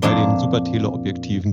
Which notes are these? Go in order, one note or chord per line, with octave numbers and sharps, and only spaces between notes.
F2 A#2 D4 C6